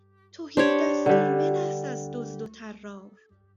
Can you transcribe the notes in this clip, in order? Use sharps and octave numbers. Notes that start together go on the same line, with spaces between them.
D4 G4 C5 C#5
D3 G3